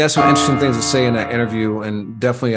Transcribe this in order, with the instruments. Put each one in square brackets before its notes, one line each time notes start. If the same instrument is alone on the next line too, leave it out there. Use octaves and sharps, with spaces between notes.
[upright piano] F2 D3 F5 C#6 D#6